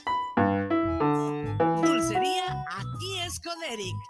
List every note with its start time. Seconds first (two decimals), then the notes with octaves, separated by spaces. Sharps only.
0.07 B5
0.37 G2
0.70 E4
1.00 D3
1.60 E3
1.83 E4
2.15 F#4